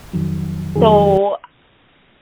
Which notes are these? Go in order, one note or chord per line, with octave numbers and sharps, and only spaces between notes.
F2 D#3 F#3
F2 D#3 F#3 G#4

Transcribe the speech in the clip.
so